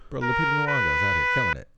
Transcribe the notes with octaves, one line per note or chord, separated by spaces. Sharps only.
A#4
B4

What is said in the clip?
Bro, Lupita Nyong'o's out here killing it.